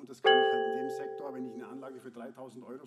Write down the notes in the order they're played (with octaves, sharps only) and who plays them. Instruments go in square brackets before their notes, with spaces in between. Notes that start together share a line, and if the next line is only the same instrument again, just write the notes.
[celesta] G4 A4 C5 G5 G#6 F#7